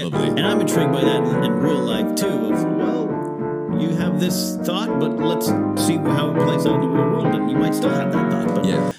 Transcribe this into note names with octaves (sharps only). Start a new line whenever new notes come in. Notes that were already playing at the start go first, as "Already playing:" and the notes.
A#2 G3 A#3 D#4 G#4
A#2 G3 A#3 D#4 G#4
C#3 E3 A3 C4
C#3 E3 A3 C4
D3 F#3 B3
D3 F#3 B3
G3 A#3 D#4
G3 A#3 D#4
E3 G3 C4 D#4 F#4
E3 G3 C4 D#4 F#4
D3 F3 A3
D3 F3 A3
F#2 D3 F#3 A#3
F#2 D3 F#3 A#3
F#3 A#3 D#4
F#3 A#3 D#4
F3 A#3 C#4 E4 A4
F3 A#3 C#4 E4 A4
G#2 D#3 G3 C4 F4
G#2 D#3 G3 C4 F4
C3 E3 G#3 B3 D4
C3 E3 G#3 B3 D4
C3 E3 A3
C3 E3 A3
D#3 G#3 C4
D#3 G#3 C4
C#3 F#3 A#3 C#4 E4
C#3 F#3 A#3 C#4 E4
C#3 F#3 B3 D4
C#3 F#3 B3 D4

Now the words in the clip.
probably. And I'm intrigued by that in, in real life too. Of well, you have this thought, but let's see how it plays out in the real world, and you might still have that thought, but Yeah.